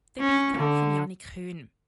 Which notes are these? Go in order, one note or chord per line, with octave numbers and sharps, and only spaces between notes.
C#4
D3